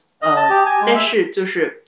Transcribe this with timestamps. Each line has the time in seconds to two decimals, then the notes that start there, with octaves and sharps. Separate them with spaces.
0.22 D#5
0.37 A5
0.50 G4
0.66 G#5
0.82 G#3
0.95 E5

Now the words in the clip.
呃，但是就是。